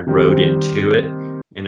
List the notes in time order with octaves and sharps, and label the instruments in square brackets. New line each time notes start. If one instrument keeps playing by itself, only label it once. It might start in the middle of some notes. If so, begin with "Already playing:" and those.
[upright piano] C3 D#3 G3 C4